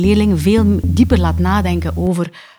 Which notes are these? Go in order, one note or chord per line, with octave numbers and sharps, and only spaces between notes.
E2
F2
F2
E2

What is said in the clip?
leerlingen veel dieper laat nadenken over